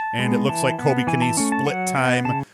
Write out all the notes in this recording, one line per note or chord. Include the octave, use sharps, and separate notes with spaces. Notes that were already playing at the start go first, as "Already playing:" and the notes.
Already playing: A5
G#3 B3
E3 A5
B3
E3 G#5
A5
A3 C#4
A5
F#3 F#5
B3
C#3 A5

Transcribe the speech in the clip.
And it looks like Kobe Knies split time